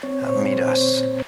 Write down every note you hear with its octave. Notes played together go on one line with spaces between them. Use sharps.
C4 C#5
A#2 C5
C#5
C4
C5
A#2
C5
C4 C#5
A#2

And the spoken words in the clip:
uh, meet us